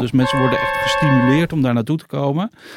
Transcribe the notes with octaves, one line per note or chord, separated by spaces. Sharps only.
C5 C#5 A5